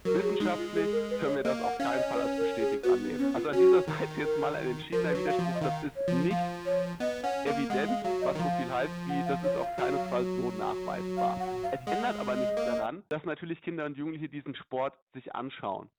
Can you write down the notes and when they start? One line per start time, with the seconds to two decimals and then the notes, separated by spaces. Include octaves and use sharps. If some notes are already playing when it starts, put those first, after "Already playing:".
0.05 F#3 A#4
0.23 G#4
0.40 G#3 D#4
0.58 F4
0.75 G#4
0.93 A#4
1.11 B4
1.27 C#5
1.45 A#3 D#5
1.63 F#5
1.80 C#4 F5
1.96 D#5
2.14 B4
2.38 A#4
2.60 G#4
2.83 B3 F#4
3.01 D#4
3.19 C#4
3.35 F4
3.53 C#4 F#4
3.87 D#3
4.23 A#4
4.92 F3 A#4
5.09 B4
5.15 F#3
5.27 F5
5.31 F#3
5.39 F3
5.44 F5
5.55 D#5
5.61 D#3 F5
5.96 C#5
6.08 F3
6.31 F3 F5
6.66 C#5
7.00 B3 D#5
7.23 C#4 F#5
7.47 A#3 F5
7.70 G#3 F#5
7.87 F5
8.04 F#3 F5
8.22 D#5
8.35 D#3
8.39 F3 F5
9.10 F#5
9.26 F5
9.44 C#5
9.62 F5
9.78 F#3
11.17 F5
11.40 F#5
11.63 F5
11.87 G#3 F#5
12.33 D#5
12.57 A#3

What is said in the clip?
Wissenschaftlich können wir das auf keinen Fall als bestätigt annehmen. Also an dieser Seite jetzt mal ein entschiedener Widerspruch. Das ist nicht evident, was so viel heißt wie, das ist auf keinen Fall so nachweisbar. Mhm. Es ändert aber nichts daran, dass natürlich Kinder und Jugendliche diesen Sport sich anschauen.